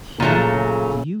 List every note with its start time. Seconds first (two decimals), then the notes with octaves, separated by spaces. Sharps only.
0.20 A#2 C#3 F#3 A3
0.57 C#3